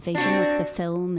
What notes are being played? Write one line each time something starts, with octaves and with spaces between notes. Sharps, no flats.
C4 D4 F#4